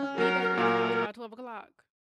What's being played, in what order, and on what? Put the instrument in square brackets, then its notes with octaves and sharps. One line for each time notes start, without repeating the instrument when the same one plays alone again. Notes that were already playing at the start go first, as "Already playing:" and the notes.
Already playing: [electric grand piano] C#4
[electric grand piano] F#3 [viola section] A#4
[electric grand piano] A#2 [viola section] A#4